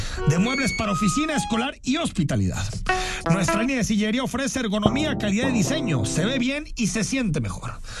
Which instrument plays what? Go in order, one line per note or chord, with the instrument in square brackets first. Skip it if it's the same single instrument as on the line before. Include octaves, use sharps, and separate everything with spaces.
[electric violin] F#4 A#4
C#7
D#6
G#5
[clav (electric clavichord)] F#4
E3
E4
[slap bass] C#2 A2 G3
F#2 D3 D#3
C3 E3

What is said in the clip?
de muebles para oficina, escolar y hospitalidad. Nuestra línea de sillería ofrece ergonomía, calidad de diseño. Se ve bien y se siente mejor.